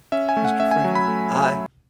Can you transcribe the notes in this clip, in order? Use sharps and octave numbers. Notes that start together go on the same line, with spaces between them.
C#4 E5
G#5
A3
F#5
C#4 E5
G#5
F#3
B5
A3
F#3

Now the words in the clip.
Mr. Fraley? Aye.